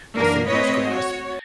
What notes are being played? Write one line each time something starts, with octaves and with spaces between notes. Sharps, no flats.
F#2 E3 A#3 D4 A#4
A3 C4 B4 C#5 D#5
F#4 C#5